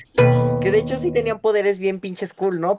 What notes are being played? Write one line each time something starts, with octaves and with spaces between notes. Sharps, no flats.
D#2 B2 B4